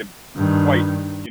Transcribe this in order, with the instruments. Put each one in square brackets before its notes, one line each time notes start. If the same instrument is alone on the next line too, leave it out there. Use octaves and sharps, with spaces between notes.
[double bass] G2 D#3